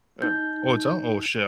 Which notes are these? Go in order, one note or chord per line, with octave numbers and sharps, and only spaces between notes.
D#4 G6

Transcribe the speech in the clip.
Yeah. Oh, it's out. Oh shit!